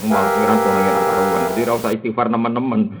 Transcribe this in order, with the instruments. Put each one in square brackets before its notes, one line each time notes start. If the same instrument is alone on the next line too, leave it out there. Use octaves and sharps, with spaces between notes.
[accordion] G4 A#4 B4 E5 F5 G#5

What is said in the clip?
Malah pangeran seneng ora karuan. Dadi ora usah istighfar nemen-nemen.